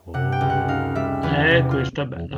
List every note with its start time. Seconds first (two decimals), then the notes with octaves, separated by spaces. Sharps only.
0.14 C3 F#5
0.32 G5
0.41 C#2
0.50 F#5
0.68 D#4 F5
0.95 G3 E5
1.23 E2 B4
1.51 C3
1.71 F4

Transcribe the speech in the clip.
Oh. Eh, questa è bella.